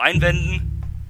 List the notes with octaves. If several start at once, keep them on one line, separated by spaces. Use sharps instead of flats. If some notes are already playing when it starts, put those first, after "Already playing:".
G#1 C#2 D3 E3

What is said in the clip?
einwenden.